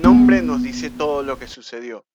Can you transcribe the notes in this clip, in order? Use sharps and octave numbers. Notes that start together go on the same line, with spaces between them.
B3